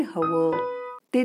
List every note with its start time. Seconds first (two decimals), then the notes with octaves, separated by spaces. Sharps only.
0.22 D#6
0.52 B4